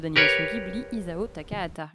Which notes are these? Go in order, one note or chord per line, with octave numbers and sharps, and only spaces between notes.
G4 A#4 B4 C#5